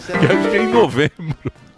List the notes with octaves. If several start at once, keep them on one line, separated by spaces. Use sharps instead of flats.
A#1 F3 G3 F4 A#4 B6
G3 D4 E4
A4 A#4 D5
F#4
G1 F4 A#5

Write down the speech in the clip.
que acho que é em novembro.